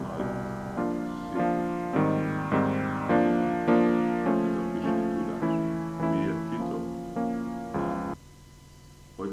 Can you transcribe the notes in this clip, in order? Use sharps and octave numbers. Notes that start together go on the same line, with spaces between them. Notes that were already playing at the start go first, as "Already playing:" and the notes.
Already playing: C2 B2 G3
C2 B2 G3
F3 A#3 D4 F4
F3 A#3 D4 F4
G#2 D#3 G3 C4
G#2 D#3 G3 C4
F3 A#3 D4
F3 A#3 D4
F3 A3 C#4
F3 A3 C#4
E3 A3 C#4 E4
E3 A3 C#4 E4
F3 A#3 C#4
F3 A#3 C#4
C#2 C#3 F3